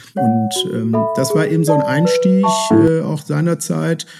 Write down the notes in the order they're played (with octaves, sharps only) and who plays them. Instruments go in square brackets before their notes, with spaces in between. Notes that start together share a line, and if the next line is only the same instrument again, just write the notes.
[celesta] C#5 F#5
F#4
A4 E5 B5
G#4
D5 A5
B4
E5 A5 C#6
[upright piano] A2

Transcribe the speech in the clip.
Und ähm, das war eben so ein Einstieg äh, auch seinerzeit.